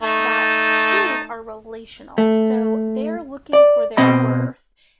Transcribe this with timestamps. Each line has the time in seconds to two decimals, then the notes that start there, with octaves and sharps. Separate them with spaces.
0.03 A3 D#4 A5
2.18 A3
3.53 D5
3.97 B2 C4 D#5 B5